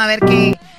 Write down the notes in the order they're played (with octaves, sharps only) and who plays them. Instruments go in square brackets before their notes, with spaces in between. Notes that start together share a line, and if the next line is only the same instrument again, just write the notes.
[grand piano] B1 B2 G3 G4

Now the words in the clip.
A ver qué,